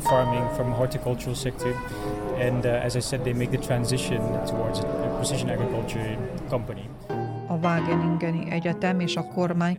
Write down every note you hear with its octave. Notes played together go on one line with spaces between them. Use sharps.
D#5 A#5
B4
G#2
F#2 D3 A3 D4
B2 G#3 D#5
A#2 D#3 G4
D#4 C6
F2
D#4 F4
D#4
E3
G#5
G#3
B4
F4
F#5
C2
E3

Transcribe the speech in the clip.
farming, from horticultural sector. And uh, as I said, they make the transition towards a precision agriculture company. A Wageningeni Egyetem és a kormány